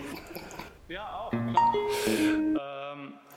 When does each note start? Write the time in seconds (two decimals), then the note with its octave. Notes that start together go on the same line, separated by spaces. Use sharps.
1.33 A#2
1.57 A#5
1.74 G#4
2.07 A2
2.18 D#4